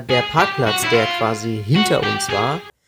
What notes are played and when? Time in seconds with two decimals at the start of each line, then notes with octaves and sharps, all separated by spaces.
0.11 G#4
0.39 G4
0.66 F#4
0.83 E4
0.93 F4
1.75 F#4
2.03 G4
2.30 G#4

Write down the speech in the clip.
der Parkplatz, der quasi hinter uns war,